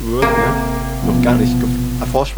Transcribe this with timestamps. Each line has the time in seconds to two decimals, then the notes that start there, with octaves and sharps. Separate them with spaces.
0.22 C3 A#3
1.02 B2 F3 B3